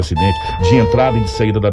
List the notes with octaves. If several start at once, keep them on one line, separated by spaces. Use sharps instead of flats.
A5
A#4
A4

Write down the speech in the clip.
acidente, de entrada e de saída da